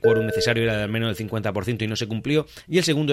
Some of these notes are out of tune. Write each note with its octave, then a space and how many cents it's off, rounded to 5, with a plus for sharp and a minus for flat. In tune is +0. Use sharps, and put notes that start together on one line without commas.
A4 +30